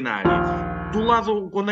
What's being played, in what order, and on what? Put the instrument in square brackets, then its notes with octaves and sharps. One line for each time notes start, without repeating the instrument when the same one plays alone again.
[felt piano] A#1 D#2 F3 F4 F6